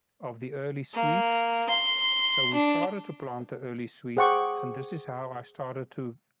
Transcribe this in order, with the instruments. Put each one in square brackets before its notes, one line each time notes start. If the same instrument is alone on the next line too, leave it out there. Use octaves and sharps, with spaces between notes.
[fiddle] A#3
C6
D4
[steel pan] G#4 C5 F#5 G5 C#6 D6